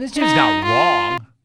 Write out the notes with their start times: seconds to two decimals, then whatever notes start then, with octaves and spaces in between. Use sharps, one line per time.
0.17 D#4
0.64 F4